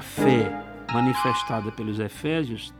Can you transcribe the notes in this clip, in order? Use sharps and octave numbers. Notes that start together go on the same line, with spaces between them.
D3 G#3 B3 D4 G#4 A#4
F5
G#5 A#5 E6 F6 A#6
G#5 C6 D6 F#6 D7 D#7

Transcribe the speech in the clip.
fé manifestada pelos Efésios